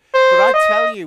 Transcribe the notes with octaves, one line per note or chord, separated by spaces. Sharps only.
C5
D#5